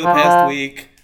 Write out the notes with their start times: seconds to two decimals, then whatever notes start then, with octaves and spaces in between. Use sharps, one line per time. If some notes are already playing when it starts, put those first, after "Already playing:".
0.04 F3
0.13 D4
0.23 F3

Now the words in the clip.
the past week.